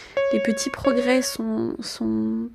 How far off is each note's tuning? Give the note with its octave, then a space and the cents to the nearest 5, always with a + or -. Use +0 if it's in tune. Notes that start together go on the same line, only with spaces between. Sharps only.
C#5 -10
C#5 +0